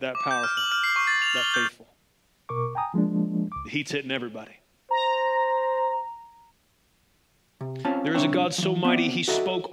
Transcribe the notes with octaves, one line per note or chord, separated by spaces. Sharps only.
D6
G6
F6
F#7
F6
C7
C#6
A6
F7
G7
G6
B2 A#4 C#6 D6
G5 G#5 A#5 D#6
F3 G#3 A#3 D4
C#2 D6
C5 A#5
C3
C4 C#4 F4 A5
C2 C4 D4 C#5 E5 G5
E3 F3
B3 C4 D5 E5
F#4 A4 D#5 E5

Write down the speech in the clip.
that powerful, that faithful. The heat's hitting everybody. There is a God so mighty, he spoke